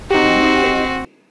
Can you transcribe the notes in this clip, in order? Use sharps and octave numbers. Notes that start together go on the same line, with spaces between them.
C4 D#4 F#4 G4